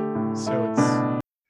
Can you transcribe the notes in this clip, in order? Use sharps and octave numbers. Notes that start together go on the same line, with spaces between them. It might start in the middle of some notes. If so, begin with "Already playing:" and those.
Already playing: D3 A3 G4
A2
A3 E4
B2 D4